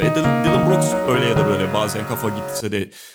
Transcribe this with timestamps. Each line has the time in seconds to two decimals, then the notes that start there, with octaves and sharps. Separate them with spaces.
0.02 D#3 D#4
0.24 C#3 A#3
0.47 D#3 D#4
0.54 C#3
0.63 D#3
0.70 F#3
0.92 F#3
1.14 C#3
1.36 D#3 F#3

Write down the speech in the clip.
E, Dylan Brooks öyle ya da böyle bazen kafa gitse de